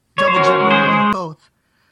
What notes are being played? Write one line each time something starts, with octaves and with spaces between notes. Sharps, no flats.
C#5
C5
C#4 F#4 A#4
G#3
G#4 C5
G#3